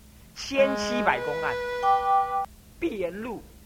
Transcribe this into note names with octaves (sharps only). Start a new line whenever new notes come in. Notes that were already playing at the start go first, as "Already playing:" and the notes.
G#3
B4
G5 D6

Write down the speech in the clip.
千七百公案，碧岩录、